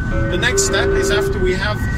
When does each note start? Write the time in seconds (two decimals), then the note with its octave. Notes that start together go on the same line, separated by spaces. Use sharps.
0.11 A2
0.30 B2
0.49 G2
0.62 B2
0.68 A2
0.82 G2
0.91 B2
0.97 A2
1.11 B2